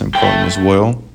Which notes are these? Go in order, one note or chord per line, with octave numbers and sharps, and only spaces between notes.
A3 G5